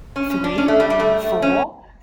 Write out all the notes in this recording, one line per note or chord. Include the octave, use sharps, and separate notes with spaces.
C#4
C#4
D4
C#4
A3
G3
G3
A3
C#4